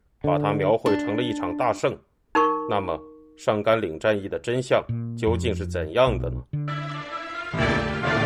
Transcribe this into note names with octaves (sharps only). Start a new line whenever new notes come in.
D3
D4
D#4 A#4 C#6
A#2
F2
B1
D3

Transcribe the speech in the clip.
把它描绘成了一场大胜。那么，上甘岭战役的真相？究竟是怎样的呢？